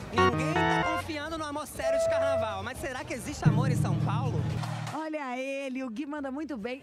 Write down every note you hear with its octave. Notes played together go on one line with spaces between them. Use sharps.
F#2 F#4 A#5 C#6 F6
D#3
E3 A4 F#5 A#5
C5 F5
E5
A#2 D3 D#3 G3